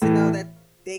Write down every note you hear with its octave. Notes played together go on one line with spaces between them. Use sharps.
A2 E3